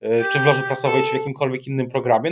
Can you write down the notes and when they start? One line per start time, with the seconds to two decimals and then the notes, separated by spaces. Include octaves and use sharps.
0.18 G4
0.84 A4